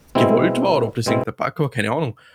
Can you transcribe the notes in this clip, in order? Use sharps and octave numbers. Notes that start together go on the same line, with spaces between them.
B2 G#3 C4 E4
B2 G#3 C4 E4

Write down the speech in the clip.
gewollt war oder ob das irgendein Bug war, keine Ahnung.